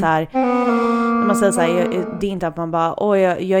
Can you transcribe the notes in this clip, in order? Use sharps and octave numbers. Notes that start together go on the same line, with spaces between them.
C4
B3
B3
A#3
B3
A#3
A3
G#3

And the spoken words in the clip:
så här, när man säger så här, jag- det är inte att man bara, åh jag, jag